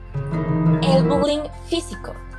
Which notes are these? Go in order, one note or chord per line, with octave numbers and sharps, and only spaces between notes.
C#3
E3 A#3 D#4
C#3
E3 A#3 D#4
F#3
A#3
E4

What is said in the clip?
El bullying físico